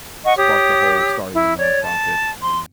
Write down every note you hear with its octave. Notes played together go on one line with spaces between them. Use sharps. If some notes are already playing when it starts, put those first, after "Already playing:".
D#5 F#5 C#6
G4 C#5 D#6
E4
C#5 D5
A5
C6